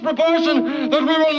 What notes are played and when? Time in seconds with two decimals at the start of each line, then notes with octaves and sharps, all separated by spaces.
0.27 E4
0.71 D#4